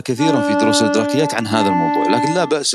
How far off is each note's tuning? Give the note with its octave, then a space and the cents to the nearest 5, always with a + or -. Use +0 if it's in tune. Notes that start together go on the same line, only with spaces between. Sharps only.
D4 -20
D4 -5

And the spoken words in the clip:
كثيرا في دروس الإدراكيات عن هذا الموضوع لكن لا بأس